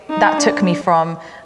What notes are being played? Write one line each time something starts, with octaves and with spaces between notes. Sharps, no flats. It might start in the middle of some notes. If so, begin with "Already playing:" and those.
D#4
D4